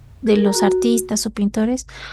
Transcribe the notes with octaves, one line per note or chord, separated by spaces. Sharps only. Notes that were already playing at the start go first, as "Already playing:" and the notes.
G#4
A#4
A#5
F#4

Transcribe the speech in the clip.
de los artistas o pintores,